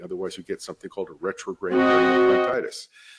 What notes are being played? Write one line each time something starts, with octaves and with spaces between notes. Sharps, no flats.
C4 F#4 D#5